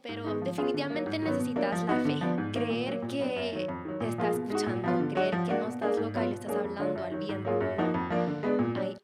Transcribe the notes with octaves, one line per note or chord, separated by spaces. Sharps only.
G#2
D#3 G#3 B3 D#4
F3
B3 F4 G#4
D3
F#3 A#3
G#2
D#3 F#3 B3
B2
F#3 A#3 D4
F3
B3 D#4 F#4
D3
F3 B3 D4
G#2
D#3 A#3
A#2
F#3 A#3
A#2
F#3 B3 D4
F#2
D#3 F#3
F2
D#3 F#3
A#2
F3 A#3 F4 G#4
B2
G#3 D#4 F#4
A#2
F3 B3 F4
D3
F#3 D4 F#4
F3
A#3 D4 F#4
B2
A#3 D4 G#4
G#2
F#3 B3 F4
B2
F#3 A#3 D4 G#4
F2
D3 F#3 D4 F4
F#2
D#3 F#3
G#2
F#3 A#3 F4 G#4
F#2
F3 A#3 D#4 F#4
F2
F3 A#3 D4
D3
G#3 B3 D4
A#2
F#3 D4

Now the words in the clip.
pero definitivamente necesitas la fe, creer que te está escuchando, creer que no estás loca y le estás hablando al viento, no. Hay